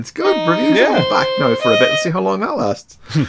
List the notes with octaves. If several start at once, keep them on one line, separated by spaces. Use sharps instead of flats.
D#4
C5
D#5